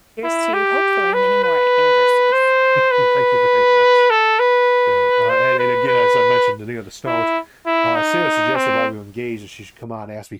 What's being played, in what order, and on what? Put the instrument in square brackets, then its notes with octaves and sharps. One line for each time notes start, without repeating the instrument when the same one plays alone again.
[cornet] E4
G4
B4
B4
C5
B4
A4
B4
C5
B4
B4
E4
E4
D#4
C4